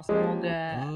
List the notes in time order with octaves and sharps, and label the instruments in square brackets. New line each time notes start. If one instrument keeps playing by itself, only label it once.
[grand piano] F3 A#3 C#4 G4 [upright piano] G#3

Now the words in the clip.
Semoga